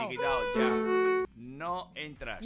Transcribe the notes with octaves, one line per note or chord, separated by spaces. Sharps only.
B4
A3 F#4
F#4